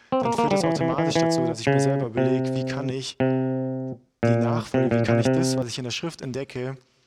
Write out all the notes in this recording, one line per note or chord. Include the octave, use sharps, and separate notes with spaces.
C4
A#3
A#3
G3
E3
E3
E3
E3
C#3
C3
C3
A#2
C3
A#2
A#2
C3